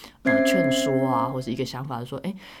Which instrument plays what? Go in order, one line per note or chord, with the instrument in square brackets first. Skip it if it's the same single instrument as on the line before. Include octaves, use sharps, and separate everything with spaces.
[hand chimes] C4 C#4 C5 E5 G#6 C7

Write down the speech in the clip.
呃劝说啊，或者一个想法，说：哎，